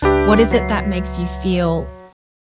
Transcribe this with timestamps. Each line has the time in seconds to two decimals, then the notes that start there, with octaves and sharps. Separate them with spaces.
0.02 C#2 D4 G4 B4 E5
0.51 F#3 C7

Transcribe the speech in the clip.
what is it that makes you feel